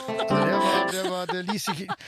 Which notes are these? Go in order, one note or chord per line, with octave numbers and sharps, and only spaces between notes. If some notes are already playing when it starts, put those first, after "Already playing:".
Already playing: C4
A3
G3 C4 D4 G4 D5 G5
E4
F4 G4 D5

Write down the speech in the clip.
Also der war, der war, der ließ sich,